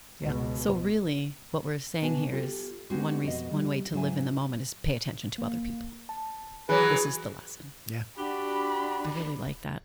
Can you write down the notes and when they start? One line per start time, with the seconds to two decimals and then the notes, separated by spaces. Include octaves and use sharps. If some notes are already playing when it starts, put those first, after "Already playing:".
0.22 C#2 B2
2.02 B2 B3 D4 F#4 G#5
2.32 F4 G4 A4
2.90 G#3 B3 C4 D#4 F#4 G4
3.23 F2 B2 D#5
3.51 F3 G3
3.93 G#2 F#3 E4 G#5
5.38 A#3
6.09 A5
6.69 E3 F#3 G#4 B4
8.17 D4 F#4 G4 B5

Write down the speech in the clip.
yeah, So really, what we're saying here is one reason, one way to live in the moment is pay attention to other people. This is the lesson. yeah. I really like that.